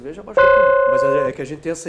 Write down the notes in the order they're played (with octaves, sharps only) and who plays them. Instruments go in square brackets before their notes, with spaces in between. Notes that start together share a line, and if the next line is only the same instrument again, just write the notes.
[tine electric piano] C5 C#5 C6 F#6